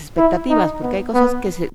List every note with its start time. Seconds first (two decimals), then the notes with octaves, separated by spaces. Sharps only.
0.17 E4
0.49 D#4
0.82 B3
1.15 B3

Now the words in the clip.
expectativas, porque hay cosas que, se,